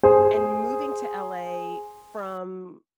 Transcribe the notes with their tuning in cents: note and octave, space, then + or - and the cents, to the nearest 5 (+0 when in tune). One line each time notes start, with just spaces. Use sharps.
G#4 +0 C5 +0